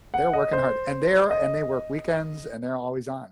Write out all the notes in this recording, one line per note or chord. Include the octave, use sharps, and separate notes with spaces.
F#5
D#5
C5
D#5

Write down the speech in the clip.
They're working hard, and they're and they work weekends, and they're always on.